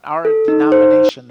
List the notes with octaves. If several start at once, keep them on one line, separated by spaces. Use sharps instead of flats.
A4
D#4
C5